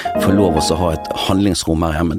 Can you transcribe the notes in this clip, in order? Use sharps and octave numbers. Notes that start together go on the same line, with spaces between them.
F5
D#2 D#3 G#3 D#5
C5
D#5
F5
G#5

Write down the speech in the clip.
få lov å ha et handlingsrom her hjemme.